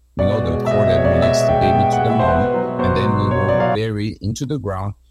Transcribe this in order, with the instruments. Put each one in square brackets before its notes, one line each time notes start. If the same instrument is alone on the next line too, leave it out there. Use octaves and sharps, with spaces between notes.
[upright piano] B2 D5
G#3
E5
B2 D#5
G#3 C#5
D5
D#5
B2 E5
G#3 G5
G5
B2
F#5
G#3
E5
C5
B2 B4
F#3
B2 C5
F#3
B2 C#5
D5
F#3 F5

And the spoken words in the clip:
you know, the cord that relates the baby to the mom. And then we will bury into the ground